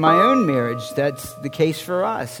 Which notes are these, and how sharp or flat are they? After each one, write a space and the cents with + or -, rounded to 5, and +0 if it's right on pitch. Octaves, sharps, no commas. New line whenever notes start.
D#5 +10 D6 +0